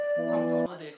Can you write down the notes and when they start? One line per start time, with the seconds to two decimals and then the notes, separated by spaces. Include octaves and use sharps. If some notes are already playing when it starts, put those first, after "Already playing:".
Already playing: D5
0.17 E3 B3 E4